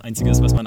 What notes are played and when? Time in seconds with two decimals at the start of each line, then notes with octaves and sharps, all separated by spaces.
0.23 B1